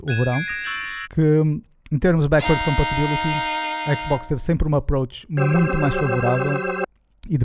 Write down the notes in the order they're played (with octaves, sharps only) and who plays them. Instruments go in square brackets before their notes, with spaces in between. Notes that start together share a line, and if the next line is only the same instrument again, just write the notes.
[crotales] F#6 G#6 D#7 E7
G#6 C7 D7
D#6 G#6 A#6 D7 D#7
C#6 E6 F#6 G6 A6 F#7
[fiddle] D#4 F5
[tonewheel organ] F#3 G4 C5 E6